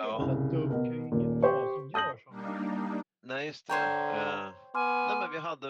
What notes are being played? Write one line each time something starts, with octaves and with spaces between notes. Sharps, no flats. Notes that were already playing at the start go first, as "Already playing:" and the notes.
C2 C#3
B2 A#4
D#1 A#2
G4 C5 C#6
A5 D#6 G6 A#6 F#7
G3 A#3 D4 D#4
D3 C5 C#5 G5 A#5 G#6
B3 G#5 C6 D6 F6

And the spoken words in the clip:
Ja. jävla dum kan ju ingen vara som gör sådana grejer. nej just det. Eh, nej men vi hade